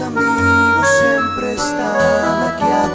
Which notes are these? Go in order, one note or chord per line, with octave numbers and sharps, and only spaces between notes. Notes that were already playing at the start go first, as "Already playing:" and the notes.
A#4
A#4
C#5
E6
D4
C#5
E4
D4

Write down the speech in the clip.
amigos siempre están aquí a